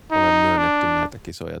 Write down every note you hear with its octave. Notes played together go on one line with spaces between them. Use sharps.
D#4
D4